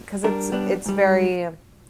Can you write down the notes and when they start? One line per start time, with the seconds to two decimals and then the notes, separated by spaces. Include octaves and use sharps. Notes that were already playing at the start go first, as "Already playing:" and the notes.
0.24 G3 D4 A#4
0.52 G3 B3 D4
0.86 G#2 G3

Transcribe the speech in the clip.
Because it's it's very